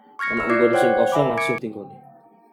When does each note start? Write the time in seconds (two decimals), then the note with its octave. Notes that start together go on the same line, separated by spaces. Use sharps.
0.19 C#6 F6 G#6 A#6 C#7
0.37 E6 F6
0.49 E4 F4 D5 D6 G#6 C7
0.73 C5 C#5 F#5 G5 F#6 G#6
1.12 A#4 E5 G#5 B5 D6
1.38 D6 G#6 C#7 D7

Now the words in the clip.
ana nggon sing kosong langsung tinggoni.